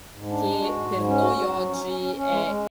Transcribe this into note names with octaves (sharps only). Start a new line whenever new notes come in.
G#2
D4
G#3
F#4
G#2
G#2
C#4
F#4
F#4
F#3
C#4
C#4
C#4
C#4
G#3
G#3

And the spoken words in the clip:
che per noi oggi è